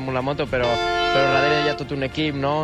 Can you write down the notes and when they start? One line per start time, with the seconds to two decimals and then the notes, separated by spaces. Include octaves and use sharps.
0.64 F4 A4